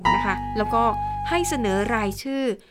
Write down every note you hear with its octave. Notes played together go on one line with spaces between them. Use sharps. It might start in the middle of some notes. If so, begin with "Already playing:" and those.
G1 B3 G#5 A#5 B5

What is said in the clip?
นะคะ แล้วก็ให้เสนอรายชื่อ